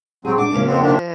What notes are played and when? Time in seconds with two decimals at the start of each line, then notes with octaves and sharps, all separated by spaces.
0.25 F#3 C4 G#4
0.38 D4 D6
0.53 C#3 A#3 C#4
0.67 F2 B3 C4
0.82 C3 D#3 D4